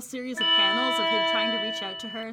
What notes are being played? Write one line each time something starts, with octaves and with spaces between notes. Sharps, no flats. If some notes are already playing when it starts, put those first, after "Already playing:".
E4 A6 F#7